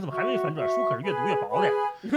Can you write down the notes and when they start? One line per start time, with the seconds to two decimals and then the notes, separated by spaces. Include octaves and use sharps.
0.10 F#4 E5 C#6
0.56 F#4 E5 C#6
1.03 G#4 B4 G#5 B5
1.49 G#4 B4 G#5 B5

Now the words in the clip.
怎么还没反转？书可是越读越薄的呀